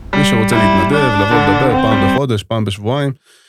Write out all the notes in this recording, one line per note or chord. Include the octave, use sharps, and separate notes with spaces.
G3
G3 E4
D4
D3
C4
G3